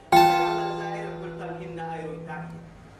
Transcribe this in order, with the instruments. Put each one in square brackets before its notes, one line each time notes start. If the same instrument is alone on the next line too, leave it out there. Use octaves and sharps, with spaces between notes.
[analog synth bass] E3 [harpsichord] F4 A5 [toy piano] G5